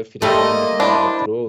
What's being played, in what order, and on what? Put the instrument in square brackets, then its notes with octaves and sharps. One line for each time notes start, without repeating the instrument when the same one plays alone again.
[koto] G3 A3 [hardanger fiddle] A#3 D#5 [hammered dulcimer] C6
[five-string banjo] D4 [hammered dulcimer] E4 C5 B5